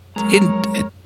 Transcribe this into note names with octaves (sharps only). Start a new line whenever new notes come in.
F2 F#3 G#3 A#4 C#5 A#5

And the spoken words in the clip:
in